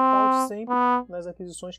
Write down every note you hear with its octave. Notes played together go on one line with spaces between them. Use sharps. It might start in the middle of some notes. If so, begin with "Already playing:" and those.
Already playing: C4
B3